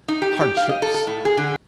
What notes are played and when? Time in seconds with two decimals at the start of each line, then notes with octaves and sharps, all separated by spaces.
0.08 D#4
0.22 G4
0.41 G4
0.57 F5
0.69 D#5
0.82 A4
0.94 A4
1.07 A2
1.25 G#4
1.37 D3